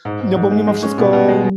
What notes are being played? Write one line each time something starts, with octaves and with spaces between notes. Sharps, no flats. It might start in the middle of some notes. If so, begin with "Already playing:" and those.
G#2
G#2
G#2
G#3
G#3
C#4
B2
B2
G#3